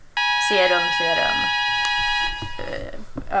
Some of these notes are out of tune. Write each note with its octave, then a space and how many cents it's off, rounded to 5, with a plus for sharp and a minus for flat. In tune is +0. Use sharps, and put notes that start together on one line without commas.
G#5 +0 B5 -40